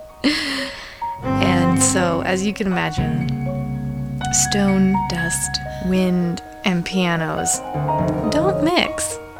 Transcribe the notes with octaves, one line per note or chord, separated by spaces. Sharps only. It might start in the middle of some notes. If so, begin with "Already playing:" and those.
G1 C4
C2 C#3 G3 A#3
F#5
C4
D2
F1
D#5
C#4